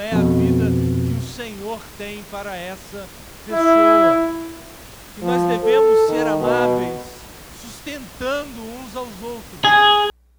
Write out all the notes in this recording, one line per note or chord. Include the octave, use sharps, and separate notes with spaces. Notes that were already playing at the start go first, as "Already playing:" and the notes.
F2 B2
E4
F3
A4
D#3
B2
G#4